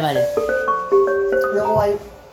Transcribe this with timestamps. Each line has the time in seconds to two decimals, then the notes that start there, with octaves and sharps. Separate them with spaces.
0.16 D5
0.37 A4
0.49 C5
0.68 C#6
0.92 G4
1.07 C#5
1.32 C5
1.44 D#6
1.65 A#5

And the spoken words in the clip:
vale. Luego hay